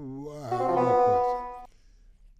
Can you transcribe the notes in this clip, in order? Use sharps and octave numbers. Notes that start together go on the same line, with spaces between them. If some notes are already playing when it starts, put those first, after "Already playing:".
F#4
C4
F3
B3